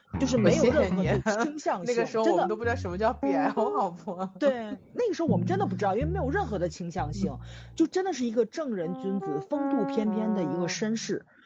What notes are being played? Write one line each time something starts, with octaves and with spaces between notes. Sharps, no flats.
D#2
B2
A#1
E2
F#3
C2
F4
F#2
D2
C#4
G#4
A#2 E3 F#3 A#3
D#2
A#1
C4
G4
C#4
F#3